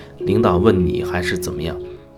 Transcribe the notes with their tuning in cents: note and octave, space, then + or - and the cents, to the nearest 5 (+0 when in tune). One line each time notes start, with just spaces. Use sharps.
F#4 -45